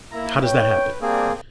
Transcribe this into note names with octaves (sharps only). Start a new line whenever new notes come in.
A#3 E4 A#5
B4 C#5 G5
G3 A#3 C4 D4 G#4